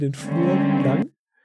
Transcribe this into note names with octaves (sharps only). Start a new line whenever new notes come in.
D3 G3 G#3 A#3 C4 C#4